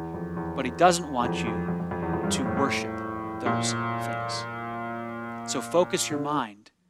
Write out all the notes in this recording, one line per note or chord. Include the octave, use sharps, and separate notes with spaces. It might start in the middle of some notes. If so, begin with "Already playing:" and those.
Already playing: E2
F2
E2
E2
F2
F2
F2
F2
F2
E2
F2
G2
A2
A2
A#2
D3